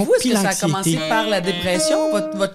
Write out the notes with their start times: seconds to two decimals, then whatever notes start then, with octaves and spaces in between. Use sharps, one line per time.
0.96 D#3
1.13 A3
1.44 F3
1.74 D#4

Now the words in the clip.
Mais vous, est-ce que ça a commencé par la dépression? Votre, votre